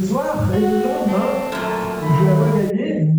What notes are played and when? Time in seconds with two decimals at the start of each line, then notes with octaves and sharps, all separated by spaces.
0.53 F#4
1.07 C4 A5
1.52 F#2 A#2 A3
2.01 D#3 B5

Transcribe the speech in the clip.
soir et le lendemain, je la vois gagner,